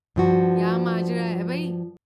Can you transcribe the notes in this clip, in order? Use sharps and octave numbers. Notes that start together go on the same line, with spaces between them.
G2 F3 F#4